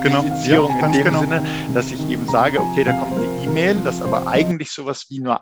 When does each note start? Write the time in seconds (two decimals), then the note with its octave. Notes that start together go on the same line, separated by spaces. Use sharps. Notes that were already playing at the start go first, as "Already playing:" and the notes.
Already playing: C3 F5
0.11 F5
0.21 D#3
0.31 F5
0.51 C3
0.59 A#5
0.70 G#5
0.80 D#3 G5
0.90 G#5
1.10 C3
1.39 D#3
1.69 C3
1.98 D#3
2.28 C3 A#5
2.57 F3 G#5
2.87 C3 F5
3.11 C5
3.16 F3 A#4
3.46 C3 A#4
3.76 F3
4.05 C3 C5
4.35 F3 D#5